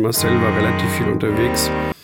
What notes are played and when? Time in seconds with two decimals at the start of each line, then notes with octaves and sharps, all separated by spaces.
0.16 F#2 D#3 G#3
1.26 D#2 D#3 G3 C4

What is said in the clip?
Marcel war relativ viel unterwegs.